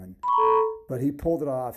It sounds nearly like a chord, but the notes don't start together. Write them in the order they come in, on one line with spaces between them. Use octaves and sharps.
B5 C#6 A#5 A4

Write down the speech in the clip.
And, but he pulled it off.